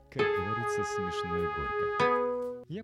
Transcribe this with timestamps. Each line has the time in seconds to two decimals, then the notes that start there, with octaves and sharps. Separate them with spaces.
0.19 G#4 A4
2.00 B3